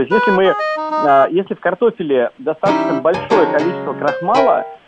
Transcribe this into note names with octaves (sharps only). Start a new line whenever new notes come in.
B4
G#4
D#5
D#4
D#4
G#4
E3 G3 C#4 D#4 E4
C#2 G2 G#5
D3 D#3 F3 F#3 G#3 C#4
C#3 F#3 G#3
C5
A#4 E5 G5 G#5 B5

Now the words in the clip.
есть если мы, а, если в картофеле достаточно большое количество крахмала,